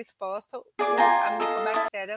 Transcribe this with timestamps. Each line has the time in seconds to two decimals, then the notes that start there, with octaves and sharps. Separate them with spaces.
0.79 G#4 D5 D6
0.98 F4 G5 G#5 A#5
1.40 A4 D#5 F5
1.74 E4 A5 D#6